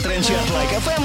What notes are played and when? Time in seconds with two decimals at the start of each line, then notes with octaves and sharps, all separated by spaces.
0.22 A#3
0.53 C4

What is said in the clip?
TrendChart Like FM